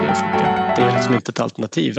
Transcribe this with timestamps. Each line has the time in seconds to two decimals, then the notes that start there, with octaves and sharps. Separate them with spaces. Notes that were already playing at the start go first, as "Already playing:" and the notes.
Already playing: G2 F#3 A3 A5
0.09 G5
0.33 G2 F#3 A3 G5
0.45 F#5
0.56 F#5
0.69 E5
0.80 B2 G3 F#5
0.96 E5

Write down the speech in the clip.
det att funka. Det är liksom inte ett alternativ.